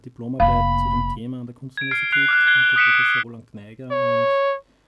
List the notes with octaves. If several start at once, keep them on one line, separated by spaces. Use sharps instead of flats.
F1 A#3 F5 B5
G#6 D7
F6 G#6 C7 D7
F#6 C7 F7
D6 F6 F#6
F#6 G#6 C7 G7
D#6 F#6 B6 C#7 D7 E7
C#5